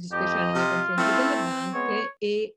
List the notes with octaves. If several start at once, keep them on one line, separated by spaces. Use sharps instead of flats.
F2 G4 D#5
C3 F4
A3 C4 E4
G#3 B3 C#5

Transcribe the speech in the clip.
speciali nei confronti delle banche e